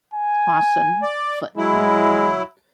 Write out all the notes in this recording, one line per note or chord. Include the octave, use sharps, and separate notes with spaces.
G#5
D5
F#3 G#3 E4